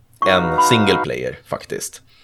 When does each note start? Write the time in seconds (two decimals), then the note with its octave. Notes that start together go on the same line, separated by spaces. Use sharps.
0.22 D#4 F#4 B4 F5 C#6
0.58 B5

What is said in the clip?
än single player faktiskt.